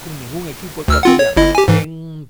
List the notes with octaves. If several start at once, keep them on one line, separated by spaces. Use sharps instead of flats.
D2 E6 F6
C4 F4 F#5
C#5
G1 E4 D#5
G4 G#5
G#2 E3